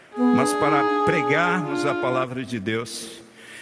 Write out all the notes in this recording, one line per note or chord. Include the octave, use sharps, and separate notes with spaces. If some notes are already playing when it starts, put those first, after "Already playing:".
B3 G#4
D4
D#4
D4
F4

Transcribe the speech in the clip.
mas para pregarmos a palavra de Deus.